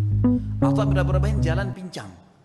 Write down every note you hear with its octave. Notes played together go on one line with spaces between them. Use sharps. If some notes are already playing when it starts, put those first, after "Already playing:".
Already playing: G#2
G#1
B3
G#1
C#3 C#4
C#2
C#2
B2